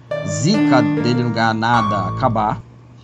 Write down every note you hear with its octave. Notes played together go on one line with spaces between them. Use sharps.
D#3 D5
D4
A#3
A1 C#6 D6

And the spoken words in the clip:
zica dele não ganhar nada acabar.